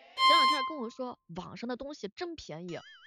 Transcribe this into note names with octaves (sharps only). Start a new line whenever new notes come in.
C6